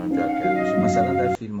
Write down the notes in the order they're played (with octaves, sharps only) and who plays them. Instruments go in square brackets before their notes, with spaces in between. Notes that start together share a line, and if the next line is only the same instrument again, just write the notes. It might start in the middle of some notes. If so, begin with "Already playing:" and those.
Already playing: [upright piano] D#4
[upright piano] C#4 [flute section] F5
[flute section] F#5
F5
[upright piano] F#3
[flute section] D#5
[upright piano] F#2 [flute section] F5
[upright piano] F#3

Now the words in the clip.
هم جلب کرده باشه. مثلا در فیلم